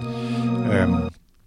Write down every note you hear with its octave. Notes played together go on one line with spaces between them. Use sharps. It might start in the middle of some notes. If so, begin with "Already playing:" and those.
Already playing: B2 A#3 D#6
B2 F#3 A#3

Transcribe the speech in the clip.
Øhm,